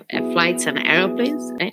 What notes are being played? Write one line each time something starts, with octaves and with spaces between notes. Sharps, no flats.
F#3 B3 E4 G#4
F#3 B3 E4 G#4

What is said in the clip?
flights and airplanes, right?